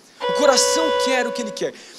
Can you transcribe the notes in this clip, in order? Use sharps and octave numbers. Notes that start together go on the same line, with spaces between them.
B4 C#5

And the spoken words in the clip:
O coração quer o que ele quer.